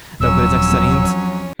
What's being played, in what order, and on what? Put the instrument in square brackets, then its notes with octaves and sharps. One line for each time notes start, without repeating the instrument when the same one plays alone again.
[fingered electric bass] D#1 [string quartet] F2 C#4 [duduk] F#3 [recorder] E6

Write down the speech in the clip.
de akkor ezek szerint